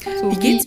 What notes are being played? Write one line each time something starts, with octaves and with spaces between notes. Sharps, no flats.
G4
G4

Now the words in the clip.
So, wie geht's